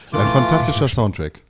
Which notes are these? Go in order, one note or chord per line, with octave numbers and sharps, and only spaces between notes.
E3 A3 F4 D6